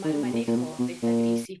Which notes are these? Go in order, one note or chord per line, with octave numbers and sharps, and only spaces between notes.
D#3
D3
B2
A#2
A#2
B2
B2
A#2